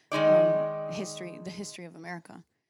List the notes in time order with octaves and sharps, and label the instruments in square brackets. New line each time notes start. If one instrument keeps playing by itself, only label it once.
[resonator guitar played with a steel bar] D#3 G#3 D#4 D5